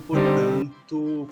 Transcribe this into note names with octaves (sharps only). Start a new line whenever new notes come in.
D3 G3 C4 D#4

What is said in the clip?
portanto,